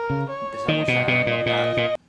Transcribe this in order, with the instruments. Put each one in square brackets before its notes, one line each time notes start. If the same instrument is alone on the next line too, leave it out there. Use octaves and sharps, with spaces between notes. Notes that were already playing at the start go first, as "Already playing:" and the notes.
Already playing: [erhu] A#4
[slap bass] C#3
[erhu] C#5
[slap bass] D#3 [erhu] D#5
[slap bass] B2
B2
A#2
A#2
A#2